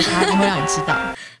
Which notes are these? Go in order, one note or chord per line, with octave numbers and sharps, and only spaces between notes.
G#3 E4 F4
E2 C3 D#3 E4 A5 B5
F#4 G4 C#5
C4 A#4 F5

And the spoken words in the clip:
她一定会让你知道。